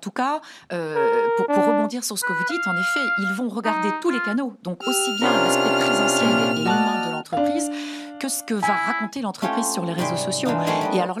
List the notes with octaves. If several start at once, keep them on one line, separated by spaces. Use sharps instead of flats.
A#4
D4
B4
F5
D#4
F4
G4 E6 F6
C3 C#4 D4 F4 A#4 C5
A#2
F#4 D5 D#5 A5 F#6
D4 F5
E4 G#5
A3 C4 C#4 F4 G4 C#5
G#2 C3 F#3 G3 C4 G#4
E3 G#3 B3 D4 D#4 F4
F#3 A3 C4 E4 G#4 A#4
G3 B3 D#5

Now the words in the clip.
tout cas, euh, pour, rebondir sur ce que vous dites, en effet, ils vont regarder tous les canaux, donc aussi bien l'aspect présentiel et, humain de l'entreprise que ce que va raconter l'entreprise sur les réseaux sociaux. Et alors